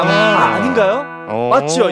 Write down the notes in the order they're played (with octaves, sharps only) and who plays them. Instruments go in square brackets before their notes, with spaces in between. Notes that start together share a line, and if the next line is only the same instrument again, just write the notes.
[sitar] E3 B3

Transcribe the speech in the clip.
아마 아, 아닌가요? 어. 맞죠?